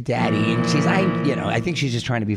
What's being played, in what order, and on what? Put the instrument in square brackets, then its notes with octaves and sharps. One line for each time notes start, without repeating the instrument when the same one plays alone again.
[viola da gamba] A#2 E3 F3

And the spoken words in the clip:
daddy? And she's. I. You know. I think she's just trying to be